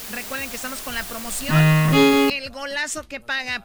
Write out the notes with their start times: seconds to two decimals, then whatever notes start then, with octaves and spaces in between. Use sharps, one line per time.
1.50 D#3
1.92 C#4 G#4